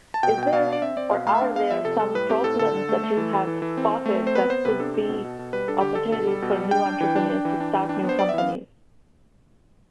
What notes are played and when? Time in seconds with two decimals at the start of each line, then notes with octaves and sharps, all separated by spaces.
0.14 A5
0.23 B2 G5
0.38 B2
0.43 G5
0.53 B2 F5
0.67 D4
0.73 D5
0.82 C4 E5
0.97 C4 D5
1.11 B2 F5
1.26 A3 F5
1.35 E5
1.41 D4 F5
1.56 B3 F5
1.71 F3 E5
1.85 C3 A4
1.99 G3 A4
2.14 A2 B4
2.29 C4 G4
2.44 A2 A4
2.59 D3 A4
2.73 D3
2.89 A3
3.03 A3
3.17 E3
3.33 E3
3.47 E3
3.62 E3
3.77 C4
3.91 C4
4.06 A3
4.22 C4
4.27 C5
4.35 B3 B4
4.50 B3 C5
4.65 C3 B4
4.80 D4 A4
4.94 C4
5.09 B2
5.24 B2
5.39 B2
5.53 G3 B4
5.68 D4 A4
5.81 D3 G4
5.95 D3 A4
6.12 B2 A4
6.27 G3
6.42 B2
6.56 G3
6.71 D4 G5
6.86 D4
7.01 E3
7.16 D4
7.30 D4
7.45 E3
7.60 D4
7.74 E3
7.89 D4
8.03 B3
8.09 C5
8.19 B3 D5
8.29 E5
8.34 E3 F5